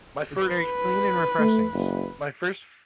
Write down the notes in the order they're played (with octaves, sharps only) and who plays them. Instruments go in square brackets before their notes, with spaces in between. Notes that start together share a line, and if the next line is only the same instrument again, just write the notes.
[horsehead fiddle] B4
[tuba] A3
F#1